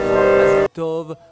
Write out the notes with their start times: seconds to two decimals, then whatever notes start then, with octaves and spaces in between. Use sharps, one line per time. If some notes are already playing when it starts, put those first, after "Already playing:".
Already playing: G2 D#3 G3 B3
0.14 C5